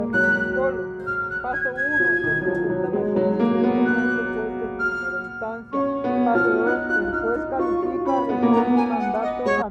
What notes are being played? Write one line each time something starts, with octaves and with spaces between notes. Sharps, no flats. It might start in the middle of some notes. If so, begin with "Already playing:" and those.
Already playing: G#3 A#3
F#3 F#6
F6
F#6
G#6
G#6
F3
D#3
F#3
F3
F#3
G#3
F#3
A#3
B3
B3 F#6
F6
C#4 C#6
B3
F3 F6
D#4 F#6
F4 F#6
D#4 F6
D#4
F4 C#6
F4
C#4 B5
B3
A#3
A#5
B3
G#5
F#5
D#5
G#3 C#5